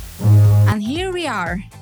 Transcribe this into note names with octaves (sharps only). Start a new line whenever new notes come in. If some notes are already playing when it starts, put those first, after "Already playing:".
G#2